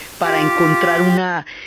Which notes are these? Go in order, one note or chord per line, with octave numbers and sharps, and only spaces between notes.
F4 G4 D6